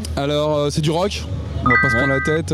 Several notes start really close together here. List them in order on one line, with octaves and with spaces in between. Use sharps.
D#6 B6 G6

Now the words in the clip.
Alors c'est du rock. On va pas se Ouais. prendre la tête.